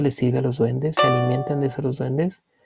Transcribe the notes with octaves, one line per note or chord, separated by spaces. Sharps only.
F#4 D5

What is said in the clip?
le sirve a los duendes? ¿Se alimentan de eso los duendes?